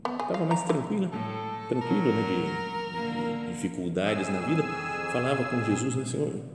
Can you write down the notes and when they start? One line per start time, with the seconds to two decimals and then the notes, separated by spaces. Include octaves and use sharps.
0.05 B3
0.19 G#4
0.34 F5
0.51 A#5
0.69 E3
1.12 A2 A4
1.81 F#3 A3 A#4
2.95 D3 A#3
4.04 F2 G#4 G#5 E6